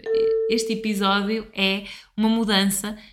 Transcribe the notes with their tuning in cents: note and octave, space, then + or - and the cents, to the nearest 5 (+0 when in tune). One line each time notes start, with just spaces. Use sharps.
A4 +25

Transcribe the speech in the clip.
este episódio é uma mudança